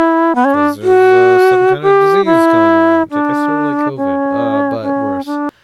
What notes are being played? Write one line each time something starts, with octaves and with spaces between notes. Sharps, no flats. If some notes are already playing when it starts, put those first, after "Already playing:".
Already playing: E4
B3
C#4
D4
F#4
G4
E4
D4
C#4
C#4
D4